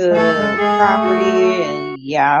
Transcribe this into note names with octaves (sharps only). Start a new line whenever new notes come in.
G#3
A3 A4
G#3
G#3 G#4
A3
F#4
F#4